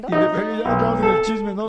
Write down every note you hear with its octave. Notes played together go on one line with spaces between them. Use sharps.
D#4
B1
A4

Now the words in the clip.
pero ya no estamos en el chisme, ¿no?